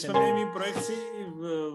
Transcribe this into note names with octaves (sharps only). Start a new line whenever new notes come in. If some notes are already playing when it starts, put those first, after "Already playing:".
A#4 G#5 C6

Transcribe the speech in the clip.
jsme měli mít projekci v